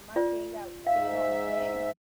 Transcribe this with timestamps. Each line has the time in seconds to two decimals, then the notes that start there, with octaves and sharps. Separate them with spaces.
0.16 F4 D5
0.87 G#2 E5 F5